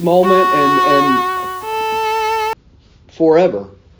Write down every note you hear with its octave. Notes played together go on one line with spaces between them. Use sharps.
F#4
A4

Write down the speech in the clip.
moment and, and forever